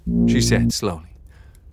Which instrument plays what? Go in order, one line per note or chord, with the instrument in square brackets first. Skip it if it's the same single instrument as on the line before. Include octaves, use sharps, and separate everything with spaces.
[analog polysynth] A#1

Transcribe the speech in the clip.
she said slowly,